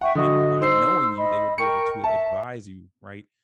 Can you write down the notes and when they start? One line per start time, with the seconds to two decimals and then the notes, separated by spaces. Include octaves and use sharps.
0.01 E5 F#5 G5 C#6
0.15 D3 F#3 D#5 C#6 D#6
0.61 D#4 C5 C6 E6 C7
1.17 D#5 B5
1.58 A#4 G5 C#6 C#7
2.04 E5 A5